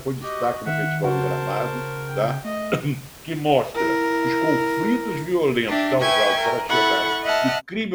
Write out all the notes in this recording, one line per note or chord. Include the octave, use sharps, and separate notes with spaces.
F#4 G4 D#5
D#3 E5 F#5
C#3 F#4 A#4 C5 A5
G5
A3 D#5
E4 A#4
D4 G4 E5
B4 E5 G5 G#5 C#6 G#6
A#4
E4 A4 F#5 B5 C#6
D#5 E5 F#5 A5 F6